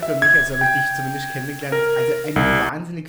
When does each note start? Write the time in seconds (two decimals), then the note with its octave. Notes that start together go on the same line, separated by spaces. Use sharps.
0.03 E5
0.22 G#6
0.61 G5
1.72 A#4
2.36 C2